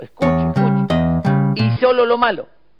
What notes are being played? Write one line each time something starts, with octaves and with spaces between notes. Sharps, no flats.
E2 C#5
C#3 G3
E2 D#5
C#3 G3
A#2